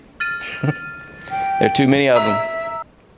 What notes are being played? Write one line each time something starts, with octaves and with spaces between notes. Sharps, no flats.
F6 A6 D#7
G5
E5 A#5 E6